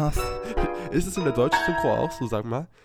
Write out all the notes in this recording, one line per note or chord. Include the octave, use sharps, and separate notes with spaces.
G2 F#4 E6
F4 G#4 G5
E4 A#4 D#6
F#5 A5 A#5 C#6 G6 G#6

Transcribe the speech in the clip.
hast? Ist es in der deutschen Synchro auch so, sag mal,